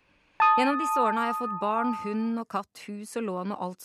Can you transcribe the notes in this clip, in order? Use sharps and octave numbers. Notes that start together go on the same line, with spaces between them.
A5 D#6